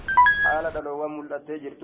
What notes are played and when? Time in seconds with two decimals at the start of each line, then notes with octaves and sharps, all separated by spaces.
0.08 G6
0.17 B5
0.26 G#6